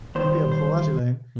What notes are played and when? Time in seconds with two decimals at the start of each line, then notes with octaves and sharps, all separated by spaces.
0.15 D#2 D#3 G3 C5
0.52 C5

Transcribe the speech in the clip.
EP הבכורה שלהם.